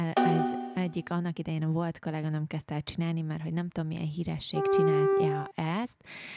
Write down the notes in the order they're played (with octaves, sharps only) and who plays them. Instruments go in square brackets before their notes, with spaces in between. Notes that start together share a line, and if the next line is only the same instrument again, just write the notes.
[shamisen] B3 F#4 G4
[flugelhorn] G4